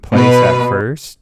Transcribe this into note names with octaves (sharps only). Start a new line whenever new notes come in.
B2 B4